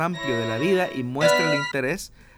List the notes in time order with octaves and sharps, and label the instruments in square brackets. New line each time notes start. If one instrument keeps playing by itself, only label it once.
[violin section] E4 C#5 A#6
[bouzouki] B3 D4 E5 [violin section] B5 F6 B6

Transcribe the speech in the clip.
amplio de la vida y muestra el interés